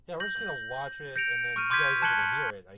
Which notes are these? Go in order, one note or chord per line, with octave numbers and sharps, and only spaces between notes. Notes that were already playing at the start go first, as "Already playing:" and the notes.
G6 A#6 F#7
G6 A#6 C#7 D7 F7
C#6 F6 D#7
C6 D6 G6 G#6 B6 D#7
A5 F#6 G#6 C#7 F#7 G7